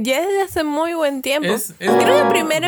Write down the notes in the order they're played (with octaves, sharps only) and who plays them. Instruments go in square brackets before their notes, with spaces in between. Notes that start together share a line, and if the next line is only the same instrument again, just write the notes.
[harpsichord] A#2 [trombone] A#3 [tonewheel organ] C#4 B4 G#5 [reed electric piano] F#4